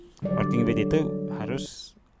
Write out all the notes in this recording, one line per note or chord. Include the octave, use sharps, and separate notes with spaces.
D3 F#3 G3 D5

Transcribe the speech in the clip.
working with itu harus